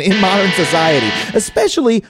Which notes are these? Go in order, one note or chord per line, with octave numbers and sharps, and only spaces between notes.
A3 B3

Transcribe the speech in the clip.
in modern society, especially